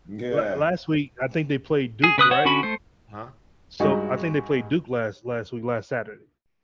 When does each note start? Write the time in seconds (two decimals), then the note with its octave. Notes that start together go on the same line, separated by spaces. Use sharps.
2.04 G#4
2.18 C#3 B4 D#6 F#6
2.31 C5 C#5 F#5
2.45 D3 C#4 F#4 B5
2.63 A3 C5
3.80 G2 G#3 D#4 F#4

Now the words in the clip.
Yeah, last week I think they played Duke, right? Huh? So I think they played Duke last last week, last Saturday.